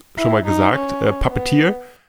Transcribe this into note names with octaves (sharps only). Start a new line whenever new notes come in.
E4
D#4
C#4
B3